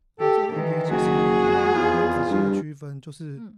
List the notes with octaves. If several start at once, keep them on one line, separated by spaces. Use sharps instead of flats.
G4 A4
D#3 E3
F#1 F#4 G#4
F2
E2 F4
G2